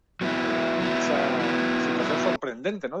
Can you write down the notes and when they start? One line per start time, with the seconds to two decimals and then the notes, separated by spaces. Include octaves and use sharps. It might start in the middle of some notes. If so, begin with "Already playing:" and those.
0.21 F#3 B3 E4
0.79 F#3 B3 E4
1.39 F#3 B3 E4
1.99 F#3 B3 E4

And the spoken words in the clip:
eh, esa situación sorprendente, ¿no?